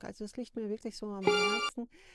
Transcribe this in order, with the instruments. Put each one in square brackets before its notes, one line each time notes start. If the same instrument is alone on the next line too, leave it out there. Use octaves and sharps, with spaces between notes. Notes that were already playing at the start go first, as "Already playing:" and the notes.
[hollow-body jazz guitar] G#4 [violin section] D6 F6 D7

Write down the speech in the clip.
Also es liegt mir wirklich so am Herzen,